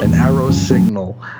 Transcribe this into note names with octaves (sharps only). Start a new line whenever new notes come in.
E2 G2 A#2
D2 G2 F3 C#4
A#1 F#3 A3 C#4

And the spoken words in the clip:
an arrow signal,